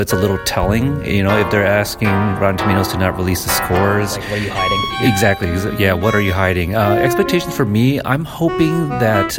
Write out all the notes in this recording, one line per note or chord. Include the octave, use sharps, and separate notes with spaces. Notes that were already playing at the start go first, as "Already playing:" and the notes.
A#4 C#5 F#6
F2 A#2
F2 A#2 A3 F4 F5
D#3 A#3 B3 G4
A2 C3 E3 F#3 E4
C3 F#3 G3 C#4 F#4 B4
G1 A2 C3 F4
C#6
G5
G#3
C#5
F4
C#4
F#4
B3
E4